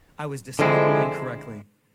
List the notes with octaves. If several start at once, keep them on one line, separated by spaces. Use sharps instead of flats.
D3 F3 G#3 C4 E4